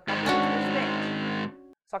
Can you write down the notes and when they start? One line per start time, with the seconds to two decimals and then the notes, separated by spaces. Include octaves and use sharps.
0.08 G#2 D#3
0.26 C#4 D4 F#4